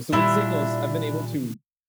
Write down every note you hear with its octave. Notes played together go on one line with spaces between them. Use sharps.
A#2 G3 D4 E4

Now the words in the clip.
So with Signals, I've been able to